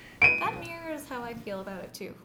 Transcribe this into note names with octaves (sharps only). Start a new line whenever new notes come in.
D7 D#7